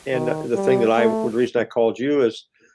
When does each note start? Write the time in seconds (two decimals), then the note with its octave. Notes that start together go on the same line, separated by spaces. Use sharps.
0.13 D#3
0.55 G3
0.96 A3